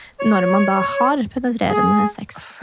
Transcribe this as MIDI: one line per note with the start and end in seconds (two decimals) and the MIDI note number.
0.20 1.10 73
1.70 2.07 68